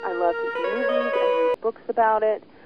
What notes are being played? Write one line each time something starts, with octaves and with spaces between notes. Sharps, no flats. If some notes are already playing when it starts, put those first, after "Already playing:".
Already playing: A#4
B4
C#5
C#5
D#5
C#5
B4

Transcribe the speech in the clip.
I love to see movies and read books about it.